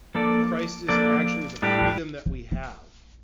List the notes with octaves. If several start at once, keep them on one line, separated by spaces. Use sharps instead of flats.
F3 A#3 D4 A4 D5
F3 A#3 D4 A4 D5
A2 G3 D4 G4